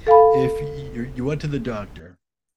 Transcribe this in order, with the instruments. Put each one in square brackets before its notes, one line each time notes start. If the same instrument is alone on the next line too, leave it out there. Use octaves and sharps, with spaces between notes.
[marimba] A4 F5 G#5 B5